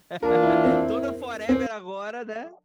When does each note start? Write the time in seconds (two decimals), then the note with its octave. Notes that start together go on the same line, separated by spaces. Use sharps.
0.22 E3 A#3 D4 F4 A#4
0.43 E4
0.65 C4
1.49 C4